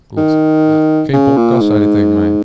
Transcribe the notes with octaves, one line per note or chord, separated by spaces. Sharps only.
D#3
C#3
A#2
G#2